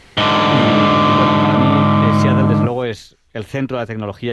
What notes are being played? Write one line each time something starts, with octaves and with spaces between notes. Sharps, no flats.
G#2 D3